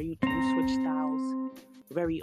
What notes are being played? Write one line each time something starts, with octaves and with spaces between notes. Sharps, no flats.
C4 A#5